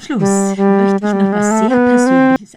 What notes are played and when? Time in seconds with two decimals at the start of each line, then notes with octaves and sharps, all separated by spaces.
0.20 G3
0.57 G3
1.02 G#3
1.13 G3
1.32 G#3
1.51 A3
1.69 C4
1.74 B3
2.06 C4